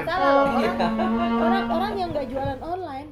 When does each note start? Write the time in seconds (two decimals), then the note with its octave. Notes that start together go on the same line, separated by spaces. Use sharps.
0.18 C#4
0.49 A#3
0.80 A3
1.10 A#3
1.41 A#3